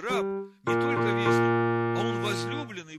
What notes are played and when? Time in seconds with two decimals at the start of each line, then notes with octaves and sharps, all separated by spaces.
0.09 G3
0.67 A#2
0.96 A#2
1.26 A#2